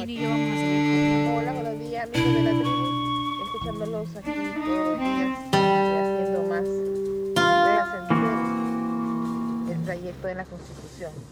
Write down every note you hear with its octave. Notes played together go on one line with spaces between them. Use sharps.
D3 D4
B1 C3 D4 E4
C#6
E3
D4
D#4
C4
G3
F4
E3 A#3 C4 F#4